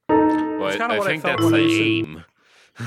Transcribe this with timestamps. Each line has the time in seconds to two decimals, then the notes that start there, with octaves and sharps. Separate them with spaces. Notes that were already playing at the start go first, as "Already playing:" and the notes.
0.09 D#4 A4
1.35 A2 E4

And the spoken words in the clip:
Well, It's I, kinda I what I think felt that's when the I used to- aim.